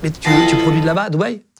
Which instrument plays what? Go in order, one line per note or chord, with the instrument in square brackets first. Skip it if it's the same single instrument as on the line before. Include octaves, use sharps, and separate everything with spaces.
[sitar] F2 B3 F4 [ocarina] E4 [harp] A5 A#6 C7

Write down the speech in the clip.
Mais tu, tu produis de là-bas, à Dubaï?